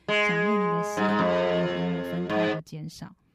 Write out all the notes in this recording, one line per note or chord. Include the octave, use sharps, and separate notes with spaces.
G#3
G#2
G#2
F2
G#2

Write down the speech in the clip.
想念你的心没有因为分开而减少，